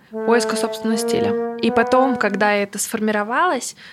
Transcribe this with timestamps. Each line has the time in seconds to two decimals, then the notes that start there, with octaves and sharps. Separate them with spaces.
0.12 A3
0.88 A#3
1.65 B3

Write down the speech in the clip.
поиска собственного стиля. И потом, когда это сформировалось,